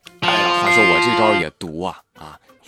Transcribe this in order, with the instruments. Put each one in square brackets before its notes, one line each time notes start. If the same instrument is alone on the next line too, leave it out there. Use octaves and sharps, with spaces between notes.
[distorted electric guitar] F3 [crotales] F7
[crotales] C7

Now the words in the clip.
哎呀，话说我这招也毒啊！